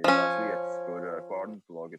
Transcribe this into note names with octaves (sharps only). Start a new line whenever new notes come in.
F3 C#4